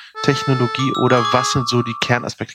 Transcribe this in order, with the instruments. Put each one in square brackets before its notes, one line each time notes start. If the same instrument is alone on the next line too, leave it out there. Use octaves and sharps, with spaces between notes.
[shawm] A4
[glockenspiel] D6
E6
[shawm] G#4 [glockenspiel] D6
[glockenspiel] C#6
D6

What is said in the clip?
Technologie oder was sind so die Kernaspekte?